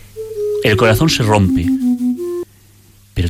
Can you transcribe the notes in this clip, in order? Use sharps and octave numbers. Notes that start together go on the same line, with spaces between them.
A4
G#4
F#4
C#4
C4
C4
B3
B3
F4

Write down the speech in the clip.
El corazón se rompe, pero